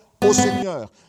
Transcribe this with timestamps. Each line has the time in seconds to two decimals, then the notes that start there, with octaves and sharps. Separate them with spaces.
0.22 B3
0.38 B3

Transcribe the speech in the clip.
au Seigneur.